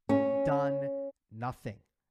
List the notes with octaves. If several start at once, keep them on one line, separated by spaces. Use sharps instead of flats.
C#4